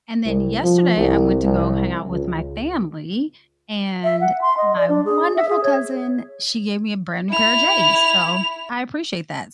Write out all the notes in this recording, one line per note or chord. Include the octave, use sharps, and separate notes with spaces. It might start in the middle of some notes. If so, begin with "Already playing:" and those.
C2
F3
C2
C2
C#2
E5
F#5
C6
D#5
D5
D4
G#4
E5
G#4
C#5
E4 F7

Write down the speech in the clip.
And then yesterday I went to go hang out with my family and my wonderful cousin, she gave me a brand new pair of J's. So I appreciate that.